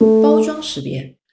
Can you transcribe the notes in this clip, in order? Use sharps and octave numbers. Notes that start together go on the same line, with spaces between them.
A3